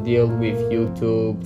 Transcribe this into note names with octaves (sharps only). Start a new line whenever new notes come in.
A#2
A#3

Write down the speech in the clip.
deal with YouTube,